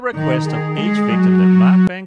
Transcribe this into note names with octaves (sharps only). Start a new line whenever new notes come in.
D#3 D#4
D#3 G#4
G#3 G#4
G#4
F#3 F#4